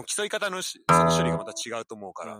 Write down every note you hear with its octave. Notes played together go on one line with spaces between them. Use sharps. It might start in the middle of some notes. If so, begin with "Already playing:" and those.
E2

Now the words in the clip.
競い方のしその処理がまた違うと思うから。